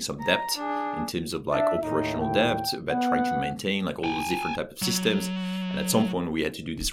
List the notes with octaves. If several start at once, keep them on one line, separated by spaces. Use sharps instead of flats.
A#5
D4 G#4
D4 E5
D#2 A2 D#4
G5
B3 F#5
G5 G#5
F#3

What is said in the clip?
some debt in terms of like operational debt about trying to maintain like all those different type of systems. And at some point we had to do this